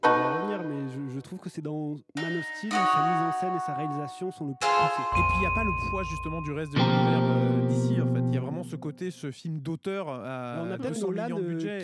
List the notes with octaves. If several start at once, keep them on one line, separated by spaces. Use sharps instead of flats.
D#4 F#4 A4 B4
D#4
D#4 F#4 C#5
F4 G#4 A4 C5
A#1 F2 C6 D#7
B2 F3 A#3 C4 G4 A#4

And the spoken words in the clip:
On va en revenir, mais je, trouve que c'est dans Man of Steel où sa mise en scène et sa réalisation sont le plus poussées. Et puis il n'y a pas le poids justement du reste de l'univers euh, d'ici, en fait. Il y a vraiment ce côté, ce film d'auteur à On a peut-être Nolan euh,